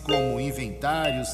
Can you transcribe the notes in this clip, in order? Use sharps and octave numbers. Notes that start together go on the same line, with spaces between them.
G#4 C5 F5
E5 E7 F7